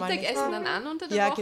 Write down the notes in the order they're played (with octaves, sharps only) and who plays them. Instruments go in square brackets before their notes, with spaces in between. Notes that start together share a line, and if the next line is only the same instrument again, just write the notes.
[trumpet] C#4 [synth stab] G#4
[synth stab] F4
F#4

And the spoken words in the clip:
Mittagessen dann an unter der Ja, Woche?